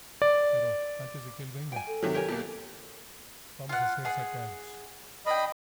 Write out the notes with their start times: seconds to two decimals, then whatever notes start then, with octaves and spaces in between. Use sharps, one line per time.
0.22 D5
1.72 G5 G#5
1.87 A4
2.03 C3 D#3 F#3
2.14 G4 A#4 C#5 G#5
2.28 B2 A#3 G4
3.69 F4 F#5
4.05 G#4 F#5
5.26 D4 D#5 G5 B5